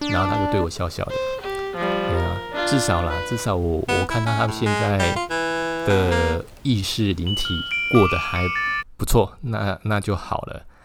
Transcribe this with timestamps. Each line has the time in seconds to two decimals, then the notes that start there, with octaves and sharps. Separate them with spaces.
0.01 D4
1.10 C5
1.42 G4
1.77 F3 G3
2.15 A#4
2.52 D4 F4
3.09 B4
3.89 B3
4.10 E4
4.26 C#4
4.48 A2
4.66 G#3
5.00 G3
5.16 F4
5.30 E3
5.90 B2
6.11 A#3
7.27 F#7
7.45 F6
7.72 D7
7.95 D6
8.10 D#7
8.36 C#7
8.55 A6